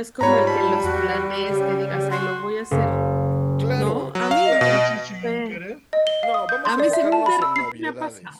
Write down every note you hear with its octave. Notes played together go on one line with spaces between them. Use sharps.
G#2 G3 F4 C#5 A#5 B5
A5 B5
E2 F#4
C#3 G4
F#4 C6
F#1
F#3
F5
D#5
B2
D#5
G7
F5
D#6
G6
C6
D5
E5
A5
B5
E6
C7